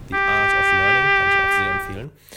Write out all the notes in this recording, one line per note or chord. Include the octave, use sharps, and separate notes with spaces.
G4